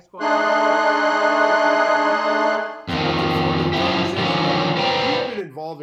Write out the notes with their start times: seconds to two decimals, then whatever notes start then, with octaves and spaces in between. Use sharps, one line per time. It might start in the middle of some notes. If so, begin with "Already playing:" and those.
0.20 A3 D4 D#4 G#4 C6 F#6
2.89 F2 D#3
3.73 F#2 F3 E4 G4
4.17 D3 D#3 F3 F#3 C#4
4.77 B4 C5 D5 G5 A#5